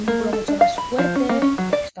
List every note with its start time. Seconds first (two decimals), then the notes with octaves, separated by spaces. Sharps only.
0.08 A#3
0.33 A4
0.48 D4
0.61 F5
0.78 B5
0.98 F3
1.16 C#4
1.29 A#3
1.42 C#4
1.58 F#3
1.73 D5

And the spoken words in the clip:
vínculo mucho más fuerte, y esto